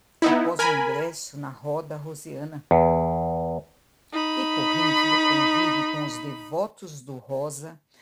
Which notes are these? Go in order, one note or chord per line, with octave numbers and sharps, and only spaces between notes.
B3 D#4 E4
A#4 G#5 B5
E2
D#4 B5